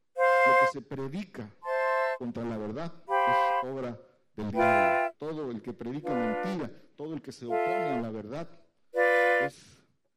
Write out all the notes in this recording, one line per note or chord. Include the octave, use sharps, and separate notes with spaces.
C5 F5 C6
C5 E5 A5 C6
G4 C5 F5 B5
F4 B4 E5 G5
D4 F4 B4
F4 A4 E5
F4 B4 D5